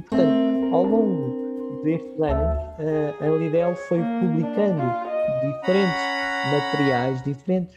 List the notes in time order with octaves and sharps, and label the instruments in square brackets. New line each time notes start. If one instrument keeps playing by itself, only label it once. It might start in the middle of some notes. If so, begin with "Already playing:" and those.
[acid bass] A3 [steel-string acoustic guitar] C4 [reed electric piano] A#4 E5
[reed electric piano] A#4
[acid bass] D4
[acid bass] D2 [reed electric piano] E5 A5
[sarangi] G#4
G#4
C#5
A#3
D4
F4
D#5
[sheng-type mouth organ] C#4 F#5 A#5 B5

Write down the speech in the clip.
portanto, ao longo destes anos, a Lidl foi publicando diferentes materiais, diferentes